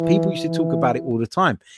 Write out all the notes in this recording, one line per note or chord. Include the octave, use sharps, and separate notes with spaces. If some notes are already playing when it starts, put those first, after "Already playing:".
Already playing: E3
E3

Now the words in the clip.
People used to talk about it all the time,